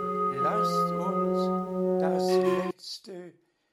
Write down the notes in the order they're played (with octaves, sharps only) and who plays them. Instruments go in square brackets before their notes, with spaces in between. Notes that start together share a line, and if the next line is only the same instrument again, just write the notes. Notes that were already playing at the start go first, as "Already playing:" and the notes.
Already playing: [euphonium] F#3 [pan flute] G#4
[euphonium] F3
F#3
F#3
[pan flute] F#4
F4